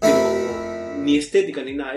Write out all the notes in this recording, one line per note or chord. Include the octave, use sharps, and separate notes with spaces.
F2 A3 E4 A#4 B5